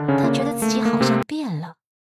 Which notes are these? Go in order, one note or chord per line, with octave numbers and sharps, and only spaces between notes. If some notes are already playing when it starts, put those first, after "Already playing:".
Already playing: D3 D#3 D4 D#4
C#3 C#4
A#3
A#3
A3
A#3
C3 C4